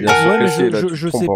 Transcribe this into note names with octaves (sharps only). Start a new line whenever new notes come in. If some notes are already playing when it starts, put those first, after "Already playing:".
A#4 F#5 G#5 A5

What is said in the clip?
bien sûr Ouais, que mais je, là, je, je sais hein.